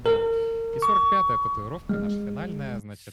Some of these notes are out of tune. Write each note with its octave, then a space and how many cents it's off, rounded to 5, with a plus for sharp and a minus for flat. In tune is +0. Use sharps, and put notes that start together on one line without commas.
A#4 -35
C#6 +25
G#3 -25